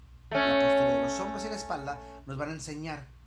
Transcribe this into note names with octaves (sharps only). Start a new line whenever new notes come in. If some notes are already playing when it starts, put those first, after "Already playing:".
A3 C#4